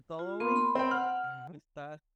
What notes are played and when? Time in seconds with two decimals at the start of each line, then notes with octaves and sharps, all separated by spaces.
0.19 F4
0.40 A#3 B3 C6
0.56 B5 C6
0.75 C4 G5
0.91 F#5 F6